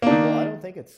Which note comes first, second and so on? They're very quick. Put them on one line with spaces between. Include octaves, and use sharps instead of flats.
A#3 D4 D#3